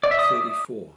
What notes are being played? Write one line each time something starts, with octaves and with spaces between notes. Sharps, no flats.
D5
E5
D#6